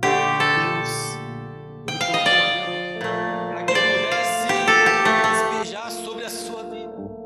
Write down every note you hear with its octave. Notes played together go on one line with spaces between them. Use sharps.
D3 A3 G4
A4
G5
F5
D#5
D5
A#2 A3
C5
D5
F5
G4
A4
G4
A3
A3